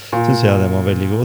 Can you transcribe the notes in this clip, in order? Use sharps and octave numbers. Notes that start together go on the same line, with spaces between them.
A#2